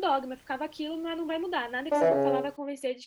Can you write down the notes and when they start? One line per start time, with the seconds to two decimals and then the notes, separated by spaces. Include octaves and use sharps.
1.91 D4
2.01 E3
2.11 C#3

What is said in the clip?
dogma, ficava aquilo, não, não vai mudar, nada que vocês vão falar vai convencer de